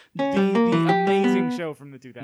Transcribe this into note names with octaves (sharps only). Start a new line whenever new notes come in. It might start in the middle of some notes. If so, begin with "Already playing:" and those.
C#4
G3
A#3
E3
G4
G3
B3